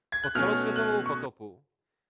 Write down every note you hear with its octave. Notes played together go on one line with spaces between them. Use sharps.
G#6
F#6
B2 A3 C#4 F6
F#6
C#6